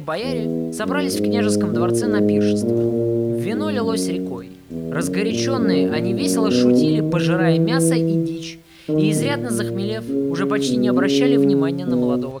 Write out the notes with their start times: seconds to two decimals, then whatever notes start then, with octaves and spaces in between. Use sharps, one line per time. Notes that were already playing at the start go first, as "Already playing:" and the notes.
0.23 E2
0.82 F#2
1.13 G#2
1.71 A#2
2.02 G#2
2.61 A#2
2.91 A#2
3.51 G#2
3.80 F#2
4.70 E2
5.00 F#2
5.30 A#2
5.59 F#2
5.90 A#2
6.19 F#2
6.49 B2
6.79 D#3
7.09 E3
7.39 E3
7.69 E3
8.88 D#3
9.18 A#2
9.48 A#2
10.07 C#3
10.37 C#3
10.67 B2
10.97 C#3
11.86 B2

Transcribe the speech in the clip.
бояре собрались в княжеском дворце на пиршество. Вино лилось рекой. Разгоряченные, они весело шутили, пожирая мясо и дичь, и изрядно захмелев, уже почти не обращали внимания на молодого